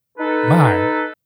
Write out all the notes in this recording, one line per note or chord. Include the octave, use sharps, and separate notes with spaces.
D#4 A4 B4